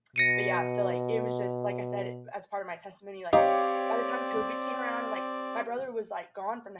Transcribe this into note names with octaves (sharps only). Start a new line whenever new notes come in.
B2 A#6 C#7 D#7
C4 D#4 G4 C#5 D5 F5